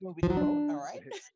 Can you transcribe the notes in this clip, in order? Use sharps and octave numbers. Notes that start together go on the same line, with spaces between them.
F3
F#3
D4